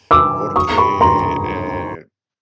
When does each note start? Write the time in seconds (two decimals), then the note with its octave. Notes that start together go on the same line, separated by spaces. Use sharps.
0.11 D6 E6
0.56 C#6 D#6
0.78 B5 C#6
1.01 A#5 C6